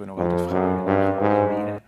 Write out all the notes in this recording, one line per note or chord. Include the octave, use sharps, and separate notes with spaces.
F2
F#2
G2
G#2